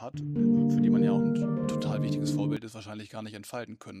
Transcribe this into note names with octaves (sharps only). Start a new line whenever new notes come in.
D3
G3 A#3
D3
G3 A#3
D#3 A#4
G#3
D#3 D5
C5
G#3
D#4
D3 D4
G#3 D4
D3 D#4